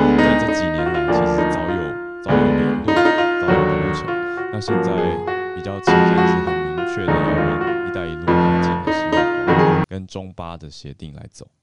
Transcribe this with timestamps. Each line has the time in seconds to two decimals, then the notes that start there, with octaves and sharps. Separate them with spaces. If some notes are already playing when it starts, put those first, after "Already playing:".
Already playing: D2 D3 G#3 B3
0.19 D#4
0.48 D#4
0.78 F4
0.86 F#4
0.94 F4
1.08 D2 D3 F3 A#3 D4
1.38 D#4
1.68 F4
2.28 D2 D3 G#3 B3
2.88 D#4
2.96 F4
3.05 D#4
3.18 F4
3.48 D#2 D3 F#3 F#4
4.08 F4
4.37 F#4
4.68 F#2 F3 A#3 F#4
4.98 G#4
5.27 F#4
5.87 F2 F3 G#3 F#4
6.18 F#4
6.47 F#4
6.78 F4
7.07 F1 D#2 D3 G#3 D#4
7.28 D#4
7.38 F4
7.61 F#4
7.67 F4
8.27 F1 F2 F3
8.87 D#4
9.12 D#4
9.17 F4
9.47 F#1 F2 D#3 F#4
9.59 G#4